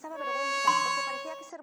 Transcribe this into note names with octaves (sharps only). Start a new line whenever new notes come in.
C#5
C6